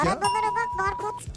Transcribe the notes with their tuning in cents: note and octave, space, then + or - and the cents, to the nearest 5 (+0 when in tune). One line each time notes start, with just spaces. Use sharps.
B5 -25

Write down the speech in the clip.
ya. Arabalara bak barkod